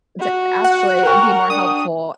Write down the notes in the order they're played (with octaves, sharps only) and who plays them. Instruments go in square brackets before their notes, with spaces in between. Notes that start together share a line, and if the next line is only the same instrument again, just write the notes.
[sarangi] F#4
[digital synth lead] F#5
[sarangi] A#4 [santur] G5 C#6
[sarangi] D4 [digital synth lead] D#6